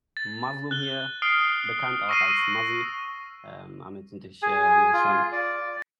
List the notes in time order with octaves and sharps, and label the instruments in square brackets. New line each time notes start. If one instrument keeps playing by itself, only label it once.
[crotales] A6
F#6 G7
D#6 F6 C7 D7 G7
C#6 E6 A#6 C7 D#7
[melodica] G#4 G#5
F4
D5